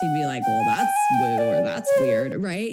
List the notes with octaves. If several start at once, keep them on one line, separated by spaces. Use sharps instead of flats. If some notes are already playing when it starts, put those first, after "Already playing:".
Already playing: F#5
G5
G#5
G5
G#5
G5
D5
C#5
C5
C#5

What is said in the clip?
He'd be like, well, that's woo or that's weird, right?